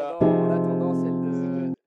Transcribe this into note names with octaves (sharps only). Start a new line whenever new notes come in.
C3 F3 C4 D#4 G#4